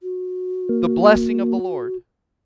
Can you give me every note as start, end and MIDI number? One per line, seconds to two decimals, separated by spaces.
0.03 1.97 66
0.69 1.59 58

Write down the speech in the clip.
The blessing of the Lord